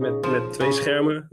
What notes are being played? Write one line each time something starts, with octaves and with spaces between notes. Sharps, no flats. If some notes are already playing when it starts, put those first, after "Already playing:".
Already playing: C#3 D#4
F3
C#3